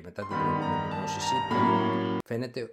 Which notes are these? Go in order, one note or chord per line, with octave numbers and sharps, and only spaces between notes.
C6
G2 D#3 G3 B3 B5
A#5
A5
A#5
A2 F#3 A#3 C#4 B5